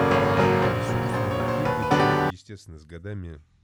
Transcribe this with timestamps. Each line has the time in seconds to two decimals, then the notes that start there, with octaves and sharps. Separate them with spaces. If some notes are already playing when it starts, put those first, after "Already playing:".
Already playing: G#1 F#2 C#3 F#3 A#3 G#4 A4 D5
0.11 G#1 C#5
0.37 F#2 C#3 F#3 A#3
0.62 A#1 C5
0.88 A#2 F#3
1.13 A#1 C5
1.31 C#5
1.40 A#2 F#3
1.48 C5
1.65 D#2 B4
1.82 B4
1.91 D3 F#3 B3 D4
2.00 G4